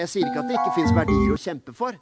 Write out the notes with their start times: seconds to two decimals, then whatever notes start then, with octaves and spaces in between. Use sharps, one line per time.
0.22 B3 G5
0.54 F5 F#5 G#5 B5 C#6
0.83 F#2 A2 A#3 A5 B6
1.08 A#1 E2 G#3 G4 C#6 C7